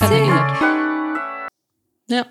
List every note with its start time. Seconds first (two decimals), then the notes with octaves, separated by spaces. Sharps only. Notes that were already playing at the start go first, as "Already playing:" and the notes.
0.01 G2 A3
0.13 C#3
0.28 C#4 D5 C6
0.61 D#4 G4 B4 F#5
1.15 E5